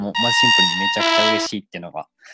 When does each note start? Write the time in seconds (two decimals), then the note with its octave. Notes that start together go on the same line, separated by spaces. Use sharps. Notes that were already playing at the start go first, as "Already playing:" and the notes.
0.16 A#5
0.99 E4